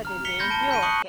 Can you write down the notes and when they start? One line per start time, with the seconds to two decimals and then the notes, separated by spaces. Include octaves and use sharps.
0.05 A#5 F6
0.25 B6 C#7 F7 G7
0.39 B5 C6 G6 G#6 A#6 G7
0.50 A5 D7 G7
0.71 G6 B6 D7 D#7
0.82 C#6 D#6 F#6 C#7 F#7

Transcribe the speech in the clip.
ad esempio, che